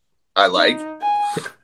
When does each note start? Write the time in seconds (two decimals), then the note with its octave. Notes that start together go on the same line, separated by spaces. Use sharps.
0.54 D#4
1.01 G#5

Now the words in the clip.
I like.